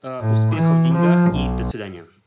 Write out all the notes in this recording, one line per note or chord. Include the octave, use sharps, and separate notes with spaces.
A2
E3
F3
B1